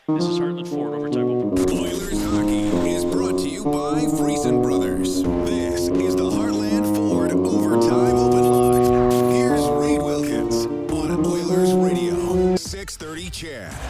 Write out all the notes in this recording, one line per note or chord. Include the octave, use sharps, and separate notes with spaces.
D#3
F3
D3
B2
G#2
F#2
F2
G#2
G#2
F2
F#2
D3
D#3
D#3
D3
B2
F#2
F#2
F#2
F2
F2
F#2
G#2
G#2
F2
F#2
G#2
A#2
B2
D3
D3
A#2
A#2
D3
D#3
F3
D#3
F3
F#3
F3
F#3